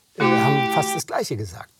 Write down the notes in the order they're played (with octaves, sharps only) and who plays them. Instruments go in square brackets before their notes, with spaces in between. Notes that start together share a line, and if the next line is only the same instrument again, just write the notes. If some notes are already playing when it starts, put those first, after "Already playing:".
[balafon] A3 E4 F#4 [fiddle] G4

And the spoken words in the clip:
äh, haben fast das Gleiche gesagt.